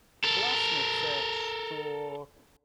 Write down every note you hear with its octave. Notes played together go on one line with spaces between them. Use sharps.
A4 A#4